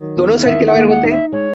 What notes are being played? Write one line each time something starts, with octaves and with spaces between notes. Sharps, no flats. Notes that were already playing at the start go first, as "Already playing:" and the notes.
Already playing: D#3 F#3
E2
D#3 E5
F#5
D#2
F#5
D#4
E5
G#3 C#5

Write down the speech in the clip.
दोनों साइड के लॉयर होते हैं।